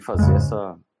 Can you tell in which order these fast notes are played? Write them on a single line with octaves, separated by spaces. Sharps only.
F2 G#3 C#3 G#2